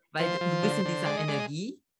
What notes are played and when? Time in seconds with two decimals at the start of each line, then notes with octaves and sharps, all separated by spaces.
0.19 F3 C5
0.41 F3
0.63 D3
0.85 D3
1.06 G#3 D5
1.17 D#5
1.28 G#3 D5
1.40 D#5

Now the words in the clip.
Weil du bist in dieser Energie,